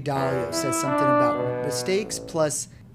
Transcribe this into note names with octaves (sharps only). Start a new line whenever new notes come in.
E2
E4
D4
B2
A1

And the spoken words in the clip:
Dalio says something about mistakes plus